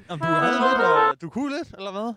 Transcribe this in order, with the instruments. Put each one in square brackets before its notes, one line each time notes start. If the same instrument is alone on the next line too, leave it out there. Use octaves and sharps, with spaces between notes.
[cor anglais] E4
B3
C5
A#4
A4